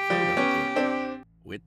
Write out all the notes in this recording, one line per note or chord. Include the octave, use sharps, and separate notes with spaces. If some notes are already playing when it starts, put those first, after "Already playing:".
Already playing: G4
F3 G3
B3 C#4
C4 D4